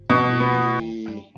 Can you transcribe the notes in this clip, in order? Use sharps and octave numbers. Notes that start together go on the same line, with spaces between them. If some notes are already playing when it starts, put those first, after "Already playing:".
B2
B3